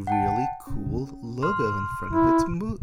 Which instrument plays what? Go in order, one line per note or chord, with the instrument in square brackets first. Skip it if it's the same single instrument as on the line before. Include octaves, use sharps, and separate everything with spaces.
[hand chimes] F#5 G5 A5
C#4
C6 F6
[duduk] E4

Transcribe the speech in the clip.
really cool logo in front of its mo-